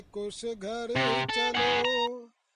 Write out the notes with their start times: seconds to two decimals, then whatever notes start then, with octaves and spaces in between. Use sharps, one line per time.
0.96 C3
1.29 A4
1.55 G#4 F#5
1.85 A#5